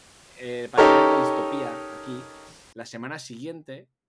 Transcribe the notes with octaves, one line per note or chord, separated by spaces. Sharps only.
C#4 D#4 G4 A4 A#4 C#5